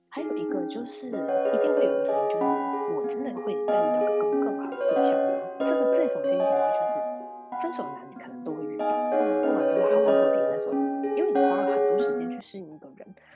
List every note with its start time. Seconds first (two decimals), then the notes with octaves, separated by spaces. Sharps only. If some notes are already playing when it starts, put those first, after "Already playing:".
0.17 D#4 G#4
0.49 C#4
0.81 G#4
1.12 C#4 B4 D#5
1.28 C#5 F#5
1.45 G#4 B4 D#5
1.61 B4
1.77 C#4 C#5
2.08 G#4 D#5 G#5
2.41 C#4 F#5 B5
2.73 G#4
3.04 B3
3.37 G#4
3.68 B3 D#5 G#5
4.01 G#4
4.33 C#4
4.65 F#4
4.72 B4
4.81 C#5
4.89 D#5
4.96 C#4 C#5 F#5
5.29 F#4
5.60 C#4 B4 D#5
5.92 F#4 C#5
6.24 C#4 C#5
6.40 D#5 G#5
6.52 F#5
6.56 F#4 D#5 G#5
6.72 D#5 G#5
6.89 B3
7.20 F#4
7.52 B3 F#5 B5
7.83 F#4
8.16 B3
8.48 D#4 G#4
8.79 B3 D#5 G#5
9.12 D#4 G#4 C#5 F#5
9.43 C#4 B4 D#5
9.60 C#5
9.76 G#4 C#5
9.91 C#5
10.08 C#4 B4 D#5
10.40 G#4
10.72 C#4
11.04 G#4
11.35 C#4 C#5 F#5
11.68 G#4
12.00 B3